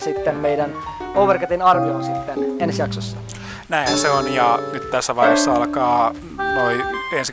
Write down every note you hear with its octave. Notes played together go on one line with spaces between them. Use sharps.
G4
D5
D#2
F5
D#3
C#6
A#5
F#4
C3
F#5
C3 E4 C#5 F5 G5 D#6
C4 C#4 G#4
A2 G3
G2 C#3 A4 C#5 G#5 A5
D4 C5 C#5 E5
G4
G4
C6